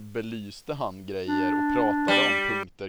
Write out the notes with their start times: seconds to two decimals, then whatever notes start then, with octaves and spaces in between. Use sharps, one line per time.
1.27 D4
2.08 G3